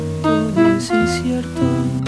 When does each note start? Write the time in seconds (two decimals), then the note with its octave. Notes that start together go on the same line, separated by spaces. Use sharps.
0.24 D#4
0.57 E4
0.90 F4
1.56 E4